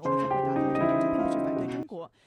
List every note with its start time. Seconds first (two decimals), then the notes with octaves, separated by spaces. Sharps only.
0.05 C#3 C5 C6
0.24 C#3
0.30 G4 G5
0.43 C#3
0.56 D#4 D#5
0.62 G3
0.75 D#5
0.80 E3 E4 E5
1.00 C#3
1.18 G3 F4 F5
1.38 C#3
1.56 B2 F#4 F#5